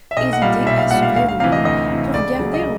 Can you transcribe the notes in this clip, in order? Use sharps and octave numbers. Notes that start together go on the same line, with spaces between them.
E5
B1 D#5
F#5
A#2 G3 F5
B1 E5
F5
A#2 G3 F#5
F5
D2 F5
F5
C3 E3 F5
D#5
D2 D#5
C3 E3
C#2 D5
C#3 F#3
D#5